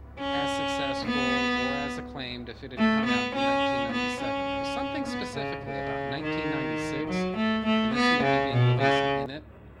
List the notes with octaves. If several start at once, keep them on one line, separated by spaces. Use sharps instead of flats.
C#4
B3
A3
B3
C#4
B3
C#4
B3
C#3
C#3
D#3
F#3
A3
A3
B3
C#3
B2
C#3